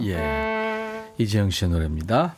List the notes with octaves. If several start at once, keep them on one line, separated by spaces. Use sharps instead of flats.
A3